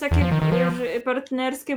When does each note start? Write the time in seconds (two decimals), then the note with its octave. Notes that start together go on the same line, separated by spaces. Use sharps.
0.11 E2
0.21 F3
0.32 D#3
0.42 D#3
0.52 F3